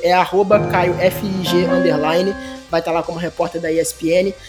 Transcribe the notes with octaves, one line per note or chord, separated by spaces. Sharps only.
E1 G#2 D#3 F4 D7
F2 C5
C4 C#5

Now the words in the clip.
é CaioFIG underline. Vai estar lá como repórter da ESPN.